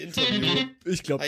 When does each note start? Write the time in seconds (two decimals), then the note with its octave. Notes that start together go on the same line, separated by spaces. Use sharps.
0.18 C4
0.23 B3
0.31 G#3
0.43 D#3
0.47 F3
0.56 C4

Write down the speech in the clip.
Interview. Ich glaube,